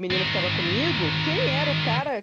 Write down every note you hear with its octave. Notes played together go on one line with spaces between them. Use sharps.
D#3 C4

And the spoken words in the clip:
menino que tava comigo quem era o cara